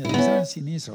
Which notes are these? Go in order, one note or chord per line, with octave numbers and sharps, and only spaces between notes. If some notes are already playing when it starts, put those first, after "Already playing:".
B3 C#4 D#4 E4